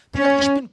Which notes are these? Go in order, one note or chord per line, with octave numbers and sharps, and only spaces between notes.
C#4